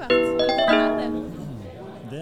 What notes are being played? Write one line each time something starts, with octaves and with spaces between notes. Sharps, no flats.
B3 E4 G4 B4
D#5
G5
E5
A#3 D#4 G#4 D#5